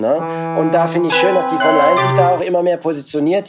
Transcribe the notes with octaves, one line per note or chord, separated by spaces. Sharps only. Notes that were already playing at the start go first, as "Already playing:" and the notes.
E3
C4 B4 G#5
C#5 E5 C6 F#6
C3 G4 D6 A6